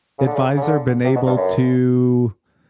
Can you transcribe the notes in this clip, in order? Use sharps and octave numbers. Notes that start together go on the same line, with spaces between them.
C#3
D3
C#3
C#3
D3
C3
B2
G2
F#2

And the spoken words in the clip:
advisor, been able to